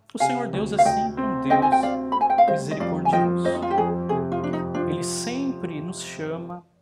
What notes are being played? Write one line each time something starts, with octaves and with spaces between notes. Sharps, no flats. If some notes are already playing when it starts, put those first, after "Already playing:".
C3 F5 G#5
D2
F5
D2 D#5 G5
C4
C4 D#5 G5
G#5
G5
C4 D5 F5
C4 B5
G#5
G5
F5
G3 C5 D#5
D#5
F2 D5 F5
G#5
F3 D#5 G5
F2 C5 D#5
D#4
F4
G4
F2 G#4
C3 G#4
F4
F3 D4
D#4
F3 D4